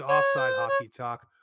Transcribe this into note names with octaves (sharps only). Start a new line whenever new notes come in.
C#5
C5
C#5